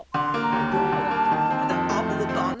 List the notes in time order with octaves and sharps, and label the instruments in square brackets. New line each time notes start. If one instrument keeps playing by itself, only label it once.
[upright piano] D3 [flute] C6
[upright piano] A#3
[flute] A#5
[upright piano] D#2
[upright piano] G3 [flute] A5
[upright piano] D3
A#3
D#3
C4
F2
A3
D#3
C4